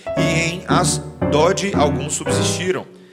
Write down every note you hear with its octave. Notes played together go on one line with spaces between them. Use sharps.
E5
D#2 D3 F#3 C#5 D#5
D#2 D3 F#3
F2 D3 F#3 C5 D5
F2 D3 F#3
G#2 E3 G3 B4 C#5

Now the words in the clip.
e em Asdod alguns subsistiram.